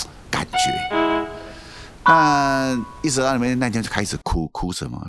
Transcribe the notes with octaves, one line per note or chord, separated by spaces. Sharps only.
F#5
G#3 E4
B5 C#6 F#6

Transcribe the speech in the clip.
感觉。那一直到里面那天就开始哭，哭什么？